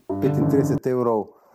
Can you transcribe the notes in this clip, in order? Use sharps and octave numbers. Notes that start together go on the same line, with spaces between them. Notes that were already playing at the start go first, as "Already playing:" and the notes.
G2
D3
A1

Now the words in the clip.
35 evrov